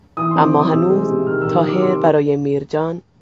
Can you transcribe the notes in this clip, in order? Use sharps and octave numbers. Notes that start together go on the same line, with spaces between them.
E3 D#6
C4 C6
D6
E3 D#6
C3 E6
G#3
C3
D#3 F6
D#3 E6
D#6
C3
D6
C3 C6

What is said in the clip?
اما هنوز تاهر برای میرجان